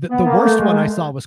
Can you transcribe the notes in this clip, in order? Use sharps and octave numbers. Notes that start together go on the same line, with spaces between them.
B3
A#3
A3
G#3